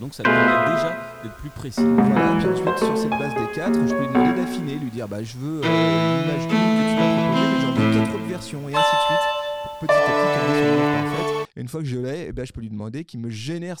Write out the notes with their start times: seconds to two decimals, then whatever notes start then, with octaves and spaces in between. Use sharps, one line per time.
0.25 B2 A3 F4 G#4 B4 C5
0.48 E5 D#6
1.78 D#2
1.98 G#2
2.16 E3
2.44 F#3
2.67 C5
2.82 A3
3.12 G#5
3.36 G#4
3.66 D#2
3.90 C#5
4.15 B1
5.63 E3
6.49 A3
6.96 E3
7.33 C4
7.76 A2
8.74 D5 A5 C6 E6 F#7
9.89 D3 A4 B4 D5 E5
11.10 A3 A4 C#6